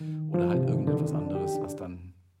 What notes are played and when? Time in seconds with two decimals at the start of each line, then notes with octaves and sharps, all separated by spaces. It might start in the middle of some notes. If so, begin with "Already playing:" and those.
Already playing: D#3
0.34 F3
0.54 C3
0.67 D#3
0.74 D3
0.87 D3
0.95 D#3
1.15 D4
1.35 G4
1.55 D4